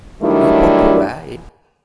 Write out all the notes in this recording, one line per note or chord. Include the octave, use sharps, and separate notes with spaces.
D#3 F#3 G3 A3 D4 E4